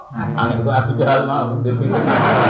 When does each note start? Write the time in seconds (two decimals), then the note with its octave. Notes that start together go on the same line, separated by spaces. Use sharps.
0.23 A#2